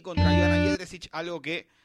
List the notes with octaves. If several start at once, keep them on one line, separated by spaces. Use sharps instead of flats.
F2 D4